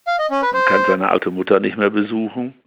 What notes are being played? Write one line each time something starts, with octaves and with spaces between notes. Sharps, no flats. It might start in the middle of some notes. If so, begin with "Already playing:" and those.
F5
D#5
C#4
B4
C5